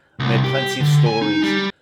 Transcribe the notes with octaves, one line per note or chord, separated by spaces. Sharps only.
C2
G4
D3
G#5
D#4
G3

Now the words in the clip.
and there are plenty of stories,